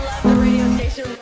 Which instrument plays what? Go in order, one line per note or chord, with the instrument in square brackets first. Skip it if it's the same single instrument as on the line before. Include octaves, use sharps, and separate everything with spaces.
[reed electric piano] G#3 B3